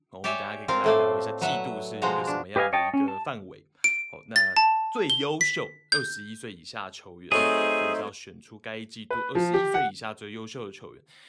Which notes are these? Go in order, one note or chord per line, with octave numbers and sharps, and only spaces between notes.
G4 C#5 D5 E5 G#5
C4 F4 A#4 F5
A2 A3 D5
F#3 B4 E5 F#5
B2 F3 G#3 F#4 A#5
D4
G4 B4 D#5 F5 G#5
C#5 D#5 G5 A5
C#4
A5
D7
A6
A5
G7
B6
G6
F#3 A3 C4 D#4 G#4 C5 E5
B4
F3
G4
F#5